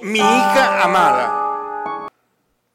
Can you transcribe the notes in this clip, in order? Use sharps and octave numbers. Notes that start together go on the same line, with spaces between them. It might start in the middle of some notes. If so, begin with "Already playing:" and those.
G3 D4 G5
G#4
C#6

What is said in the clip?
mi hija amada.